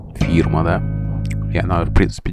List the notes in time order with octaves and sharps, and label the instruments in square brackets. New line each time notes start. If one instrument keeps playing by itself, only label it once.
[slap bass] G#1 C#3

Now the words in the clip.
фирма, да, и она, в принципе,